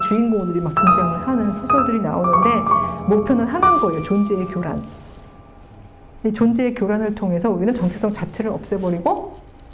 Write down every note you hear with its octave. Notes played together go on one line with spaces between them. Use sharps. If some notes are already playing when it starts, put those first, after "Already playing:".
Already playing: E6
E6
D#6
D#6
E6
D6
C#6
D6
D6
C#6
D6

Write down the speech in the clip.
주인공들이 막 등장을 하는 소설들이 나오는데 목표는 하나인 거예요. 존재의 교란. 이 존재의 교란을 통해서 우리는 정체성 자체를 없애버리고